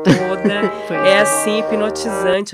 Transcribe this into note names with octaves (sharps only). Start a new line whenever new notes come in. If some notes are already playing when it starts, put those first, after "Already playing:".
Already playing: D#3
D#2 G4
G#3 E4
C#4 G4
D#3
D#2
G3